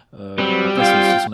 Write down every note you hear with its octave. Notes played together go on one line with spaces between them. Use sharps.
F#3 G3 C4 B4
C4 F4 F5 G5